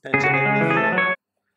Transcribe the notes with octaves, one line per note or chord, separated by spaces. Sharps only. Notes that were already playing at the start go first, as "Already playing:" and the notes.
C#3 G#4
F#4
C#3 G#4
G#3
E3
G#4
A3 A4
F#3
C#5